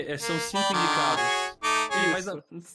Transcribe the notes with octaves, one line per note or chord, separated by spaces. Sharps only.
A#3
D5 G5 B5
D3 D#3 D6
F#4 G#4 C#5
A3 D#4 D6
G#4 C#5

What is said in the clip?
É, são cinco indicados. Mais a-